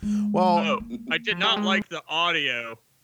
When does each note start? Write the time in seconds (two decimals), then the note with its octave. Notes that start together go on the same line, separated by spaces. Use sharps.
0.03 G#3
0.80 A#3
1.31 F3
1.43 G3
1.56 G#3